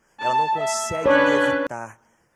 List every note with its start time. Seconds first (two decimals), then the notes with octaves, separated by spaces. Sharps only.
0.21 A5
0.57 E5
1.06 C#4 D4 B4 C#5